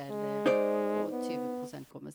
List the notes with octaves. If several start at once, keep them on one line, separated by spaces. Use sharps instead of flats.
G#3
D#4 C5 D5
B3